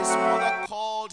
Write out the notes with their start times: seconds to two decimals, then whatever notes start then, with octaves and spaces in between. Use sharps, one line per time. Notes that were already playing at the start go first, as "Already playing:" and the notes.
Already playing: F#3 A3 C4 F#4
0.09 F#5
0.24 E5
0.39 G5